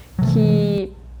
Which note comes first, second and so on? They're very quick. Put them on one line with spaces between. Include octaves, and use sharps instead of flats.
F#3 C3 A3 E3